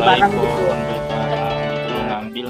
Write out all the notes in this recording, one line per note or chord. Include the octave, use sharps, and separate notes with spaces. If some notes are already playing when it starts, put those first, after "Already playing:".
Already playing: D3 E4 G4
F#3 B3
D3 A4
A4
A3
F#4
D3 D4
A3
D3 C#5
D5
A3
D5
D3 E5
F#5
A3
E5
B2 D5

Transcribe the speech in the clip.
by barang phone, gitu. ngambil barang disuruh ngambil